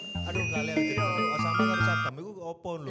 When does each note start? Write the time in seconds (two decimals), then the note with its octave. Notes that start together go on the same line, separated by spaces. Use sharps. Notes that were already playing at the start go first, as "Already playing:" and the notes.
Already playing: F7
0.15 F2
0.35 A2 D#7
0.56 A3 D7
0.77 D#4 C7
0.97 A2 D#6
1.18 A3 D#6
1.39 A2 D6
1.54 F6
1.59 A3 D#6
1.74 G6
1.80 A2 F6